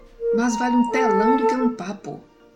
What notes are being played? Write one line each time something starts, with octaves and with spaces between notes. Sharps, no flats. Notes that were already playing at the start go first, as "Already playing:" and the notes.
A#4
A#5
A4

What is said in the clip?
Mais vale um telão do que um papo.